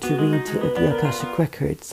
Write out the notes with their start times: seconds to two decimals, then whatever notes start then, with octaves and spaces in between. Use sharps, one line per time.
0.03 B3 F#4
0.19 G#3
0.33 D#4
0.48 G#3
0.61 B3 B4
0.76 B3 D5
0.91 B3 A#4
1.05 F4
1.20 B3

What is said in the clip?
to read uh, the Akashic records,